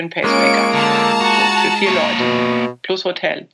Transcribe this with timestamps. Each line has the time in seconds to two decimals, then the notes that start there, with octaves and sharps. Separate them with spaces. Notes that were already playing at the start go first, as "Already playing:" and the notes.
0.24 G#3 A#3 C#4 F4 C#6 D7
0.73 D3 A5 A#5
1.21 F#4
1.86 A#2 C#5
2.19 B2